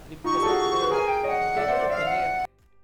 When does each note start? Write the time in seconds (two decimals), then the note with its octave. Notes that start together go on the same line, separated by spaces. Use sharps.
0.24 D#4 F4 C#6
0.35 F4 G4
0.42 A4
0.46 F#4 G#4
0.72 C5
0.82 B4
0.91 G#4 A#4 G#5
1.07 G5
1.23 C#5 D#5 F#5 G5
1.57 D5 E5
1.67 C5 D5
1.79 C5 D5
1.90 D5 E5 F5
2.06 F#5